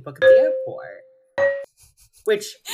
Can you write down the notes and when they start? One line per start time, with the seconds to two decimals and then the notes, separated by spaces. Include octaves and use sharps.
0.22 C5
1.38 C#5